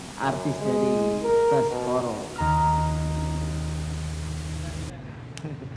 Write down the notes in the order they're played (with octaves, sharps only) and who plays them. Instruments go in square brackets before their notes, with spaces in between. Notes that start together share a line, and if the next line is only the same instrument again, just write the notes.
[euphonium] F#2
G#3
A#4
B2
[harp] D#2 A#5 F6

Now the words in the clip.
artis dari Baskoro